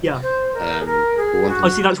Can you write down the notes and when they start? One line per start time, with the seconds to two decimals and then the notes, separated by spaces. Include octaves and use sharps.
0.23 C5
0.54 A#4
0.81 G#4
0.86 A#4
1.17 G#4
1.49 F#4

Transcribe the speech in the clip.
Yeah. Um, for one thing, I see. That's